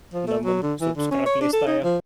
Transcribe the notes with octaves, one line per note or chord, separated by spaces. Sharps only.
F3
A3
F#3
D3
E3
D3
C#4
C#5
D4
A4
D#4
F3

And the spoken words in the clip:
no mun subscribe-lista ja